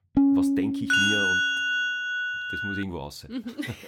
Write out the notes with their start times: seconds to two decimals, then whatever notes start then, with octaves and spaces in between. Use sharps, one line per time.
0.17 C#4
0.90 F#6 F7